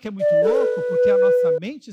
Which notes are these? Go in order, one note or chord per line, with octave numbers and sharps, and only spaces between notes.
D5
A4
B4